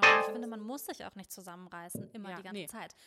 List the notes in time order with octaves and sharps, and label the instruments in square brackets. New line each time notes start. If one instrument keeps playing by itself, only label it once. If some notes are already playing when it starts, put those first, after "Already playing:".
[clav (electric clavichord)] A4 C5 D5 D#5 G5 G#5